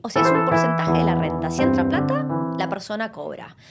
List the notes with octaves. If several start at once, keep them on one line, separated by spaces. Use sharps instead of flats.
E3 A4
C5
A4
E3 E4
E2
E2
G2 C4
D3
E3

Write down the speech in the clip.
o sea, es un porcentaje de la renta. Si entra plata, la persona cobra.